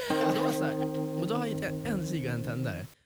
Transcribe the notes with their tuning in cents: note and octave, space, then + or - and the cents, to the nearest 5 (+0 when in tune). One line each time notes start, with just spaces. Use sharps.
D#3 -10 C4 +0 C5 +25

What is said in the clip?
Och då, så här, och då har jag hittat en cigg och en tändare.